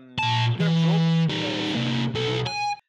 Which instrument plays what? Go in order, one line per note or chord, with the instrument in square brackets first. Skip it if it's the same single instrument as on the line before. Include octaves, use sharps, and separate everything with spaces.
[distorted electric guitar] A#2 A5
E3
G3 D#4
C3 A#3
B1 A4
G#5